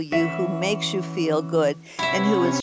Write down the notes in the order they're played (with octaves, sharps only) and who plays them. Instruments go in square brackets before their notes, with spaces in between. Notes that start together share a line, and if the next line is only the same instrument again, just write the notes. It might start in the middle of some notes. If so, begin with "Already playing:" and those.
[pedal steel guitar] E3 C#4 F#4 [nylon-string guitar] E5
[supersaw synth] C3 C#4 C#5 [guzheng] E4 E5 [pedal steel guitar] F#4